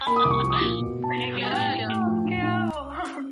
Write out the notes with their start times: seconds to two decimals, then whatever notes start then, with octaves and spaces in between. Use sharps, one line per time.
0.07 A#3 B5
0.16 D#6
0.24 C2 D6
0.31 C#6
0.43 F3
0.50 D#6
0.55 D6
0.61 A#2
0.79 B2
0.98 B2
1.04 A5
1.16 B3
1.34 G3
1.43 G#5
1.52 A2 G5
1.70 A2
1.88 A3
2.06 F3
2.25 A2
2.43 A2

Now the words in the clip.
Ay, claro, no, ¿qué hago?